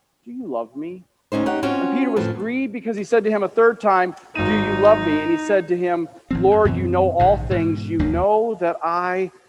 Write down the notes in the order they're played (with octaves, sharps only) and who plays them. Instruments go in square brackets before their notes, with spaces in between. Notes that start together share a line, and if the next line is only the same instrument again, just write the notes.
[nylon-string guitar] D2 C#4 D#4 C5
D#4 G4 C#5 F#5
C4 C#4 F4 F#4
F2 A2 E3 F3 A5
[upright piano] G#1 D#7 [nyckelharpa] D#4
[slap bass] G#1 F3 C4
F#2
F#2 B2 E3 C4
A#1 G#2 C#3
G#2 B2 E3
E1 D#2 F#3 A#3